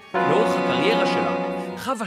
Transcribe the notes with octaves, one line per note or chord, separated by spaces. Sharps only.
F3 F#3 G#3 B3 C#4 F4 B4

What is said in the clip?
לאורך הקריירה שלה, חווה